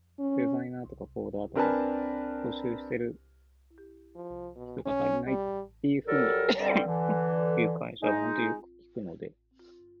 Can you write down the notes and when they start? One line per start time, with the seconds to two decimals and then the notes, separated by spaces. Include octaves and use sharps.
0.19 C#4
1.55 C4 D4 A#4 B4 G#5 A5
4.16 F3
4.56 B2
4.86 C#4
5.27 G3
6.07 F#3 G3 A4 A#4
6.58 G2 D3 G3 C4
6.86 D3 E3
8.02 G#3 D#4